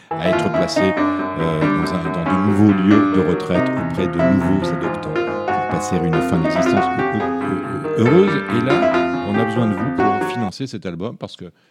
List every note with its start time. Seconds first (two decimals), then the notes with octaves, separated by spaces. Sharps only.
0.11 E3
0.25 E4
0.32 D#2 F4
0.54 C#3 E4
0.76 C#3 D#4
0.97 F#2 D4
1.19 F#2
1.39 F#2
1.61 G3 D4
1.82 F#2
2.05 F#2
2.26 G2 C#4
2.48 F#3
2.69 G2
2.90 G2 D4
3.12 D#3
3.33 F#3
3.55 C3 D#4
3.77 E2
3.97 F3
4.19 C3 E4
4.41 E2
4.62 F3
4.84 G#2 F4
5.05 D#3
5.16 F4
5.27 G#2
5.48 G#2 F#4
5.69 G#2
5.92 D#3
6.13 F2 F4
6.33 F#3
6.45 D#4
6.55 F2 E4
6.66 F4
6.77 F2 F#4
6.99 C#3 G4
7.20 F2 G#4
7.41 G2
7.64 G2
7.84 D#3
8.06 G2 A4
8.27 G3
8.48 G2
8.70 F2 F4
8.82 E4
8.92 F2 F4
9.13 C#3
9.34 C#3 G4
9.56 F3
9.78 F2
9.99 F#3 F#4
10.21 F#3